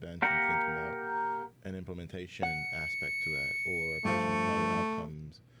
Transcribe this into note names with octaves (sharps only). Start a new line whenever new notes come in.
A#3 G4 A#4 F#5
F#5 C#7
G2 F3 A3